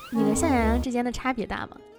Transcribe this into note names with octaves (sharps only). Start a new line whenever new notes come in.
D#3 C4 C#4
F2
C#2